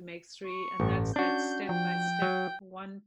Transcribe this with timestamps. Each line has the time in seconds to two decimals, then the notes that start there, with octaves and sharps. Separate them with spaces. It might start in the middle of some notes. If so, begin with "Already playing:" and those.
0.46 C#6
0.80 A1 G2
1.16 C#4 D4 F#4 G6
1.69 F3 G5
2.22 F#3